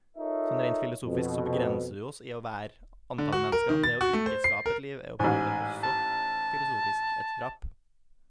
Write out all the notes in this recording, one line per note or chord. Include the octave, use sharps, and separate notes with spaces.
D#4 F4 A4 A#4 C#5 E5
F2 B2
D3
F#4
A#4
D#3
A6
F#4
A3
C5
C7
A#4
A1 G#2 G#5
A5